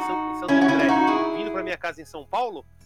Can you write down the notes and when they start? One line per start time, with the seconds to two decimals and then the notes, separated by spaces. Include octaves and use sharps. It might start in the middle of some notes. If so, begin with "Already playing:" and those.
Already playing: D#4 F#4
0.48 C#4 E4
0.61 F#4
0.68 C#4 E4
0.79 E4
0.88 D#4 F#4
1.07 E4 G#4